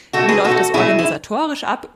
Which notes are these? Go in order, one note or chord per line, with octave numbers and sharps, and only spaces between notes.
B2 A3 F#4 A4
G#4 B4
B2 A3 F#4 A4
B2 A3 E4 G#4
E4